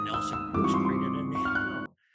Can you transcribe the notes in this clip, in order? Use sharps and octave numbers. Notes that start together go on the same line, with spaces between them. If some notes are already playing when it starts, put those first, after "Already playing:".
Already playing: G#2 D#3 D#6
E6
E6
G#2 E3 G3 C4 F4 D6
C#6
C6
C6
C#6
F6
F#6